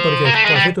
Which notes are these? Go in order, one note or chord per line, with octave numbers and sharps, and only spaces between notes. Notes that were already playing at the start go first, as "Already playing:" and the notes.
Already playing: F3
A#3
A3
G#3
G3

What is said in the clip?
perquè has fet